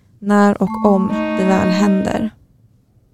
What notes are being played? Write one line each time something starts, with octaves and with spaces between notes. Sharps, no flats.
A3 C#6
D#4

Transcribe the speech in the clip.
när och om det väl händer.